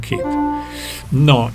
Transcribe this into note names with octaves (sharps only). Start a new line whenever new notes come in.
F4
C5
D4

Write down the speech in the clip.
kit. No